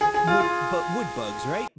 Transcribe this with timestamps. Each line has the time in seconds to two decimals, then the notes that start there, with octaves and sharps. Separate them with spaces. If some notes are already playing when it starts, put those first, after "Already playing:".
0.01 G#4
0.14 G#4
0.27 F4
0.40 F4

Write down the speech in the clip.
wood but wood bugs, right?